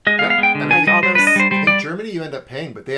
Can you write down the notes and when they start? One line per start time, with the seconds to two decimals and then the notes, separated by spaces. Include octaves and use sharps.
0.07 G#3 D#5
0.19 F5
0.22 B3
0.30 F5
0.38 G#3
0.43 G5
0.55 D3
0.70 D4 G#5
0.87 G3 D#5
1.03 G3 C5
1.15 B4
1.19 D4
1.27 D#5
1.36 G3 C5
1.51 G3 C5
1.67 G3 D5